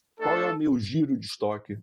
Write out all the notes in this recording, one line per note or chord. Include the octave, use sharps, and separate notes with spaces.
A3 D4 F4 A4